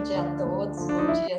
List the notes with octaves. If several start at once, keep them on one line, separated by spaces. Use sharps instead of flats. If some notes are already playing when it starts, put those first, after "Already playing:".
Already playing: D2 D4
D3 F3
D2
D3 F3
D4
D#4
E4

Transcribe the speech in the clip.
dia a todos. Bom dia,